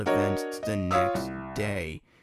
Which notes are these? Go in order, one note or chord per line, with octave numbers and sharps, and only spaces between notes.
D4 F#4 A#4 C#5 D#5
D#5
F4 C#5 F5 D#6 E6
C2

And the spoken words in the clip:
events the next day